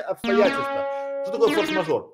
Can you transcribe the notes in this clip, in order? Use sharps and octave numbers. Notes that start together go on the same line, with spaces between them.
A#3
C#4
D4
E4
D#4
D#4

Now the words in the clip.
обстоятельство. Что такое форс-мажор?